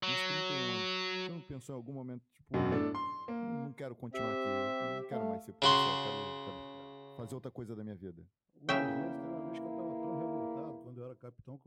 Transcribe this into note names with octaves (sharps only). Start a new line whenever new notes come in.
F#3
E1 F#2 F#4 D#5
A2 D4 A4
C6
A#3
C4 G4 E5
A3 F5
C#3 F#4 C6
E2 C#3 A#3 E4 E5 G5